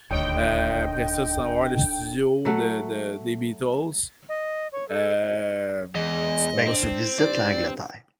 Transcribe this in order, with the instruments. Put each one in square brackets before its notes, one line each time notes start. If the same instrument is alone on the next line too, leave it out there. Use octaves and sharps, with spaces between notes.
[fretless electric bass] D#1 D2 [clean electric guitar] D3 D#4 C#5 [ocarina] D#5 [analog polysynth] G5
[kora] F#3 A3 F#5
[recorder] D#5
C#5
A4
[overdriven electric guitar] E2 [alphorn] G#3 [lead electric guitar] D#5
[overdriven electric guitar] C4 [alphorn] D4
[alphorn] G2 [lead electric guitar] D5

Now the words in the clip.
Euh, après ça, tu vas voir le studio de, des Beatles. Euh, tu, ben, visites l'Angleterre.